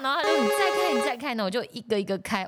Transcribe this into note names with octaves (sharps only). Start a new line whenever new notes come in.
G#4 C#5